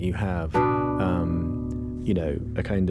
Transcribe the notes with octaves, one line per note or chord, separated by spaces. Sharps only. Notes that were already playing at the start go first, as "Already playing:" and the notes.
B2 D4 B4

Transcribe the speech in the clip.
you have, um, you know, a kind